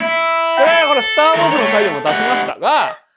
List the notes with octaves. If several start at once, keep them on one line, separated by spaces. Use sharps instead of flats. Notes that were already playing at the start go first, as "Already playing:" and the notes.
E4
A4
D#3 A#4
A4 C#5
C3 F#5